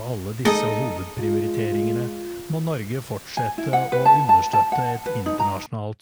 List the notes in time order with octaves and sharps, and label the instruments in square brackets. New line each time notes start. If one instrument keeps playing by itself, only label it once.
[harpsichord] G#3 [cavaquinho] D#4 A4 D#6
[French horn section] G#3 F4
[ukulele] G#5
E4
F#5
B4
A5
A5
A5
F#5
B4
D#4
A#5